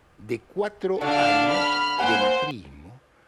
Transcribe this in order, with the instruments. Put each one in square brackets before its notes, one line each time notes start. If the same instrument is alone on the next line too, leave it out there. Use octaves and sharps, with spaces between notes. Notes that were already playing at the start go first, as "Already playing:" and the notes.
[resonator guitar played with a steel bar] D3 F#4 [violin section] D4 F5
[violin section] B5 F6
[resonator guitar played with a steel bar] A#3 F#5 G#5 [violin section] C5